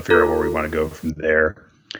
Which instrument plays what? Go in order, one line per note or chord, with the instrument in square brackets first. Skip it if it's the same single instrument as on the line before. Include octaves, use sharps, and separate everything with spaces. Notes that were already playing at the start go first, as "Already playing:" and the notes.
[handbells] F4 A4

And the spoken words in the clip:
figure out where we want to go from there.